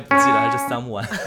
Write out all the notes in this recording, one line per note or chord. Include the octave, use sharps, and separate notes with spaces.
C#4